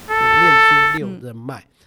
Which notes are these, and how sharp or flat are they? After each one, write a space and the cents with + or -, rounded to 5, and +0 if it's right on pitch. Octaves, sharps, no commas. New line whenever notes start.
A4 +10